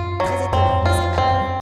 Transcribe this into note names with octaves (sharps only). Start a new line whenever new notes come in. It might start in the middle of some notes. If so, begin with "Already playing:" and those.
Already playing: F#2 F4
F#3
F2 C4
F#2
F2
F4
F#2 C4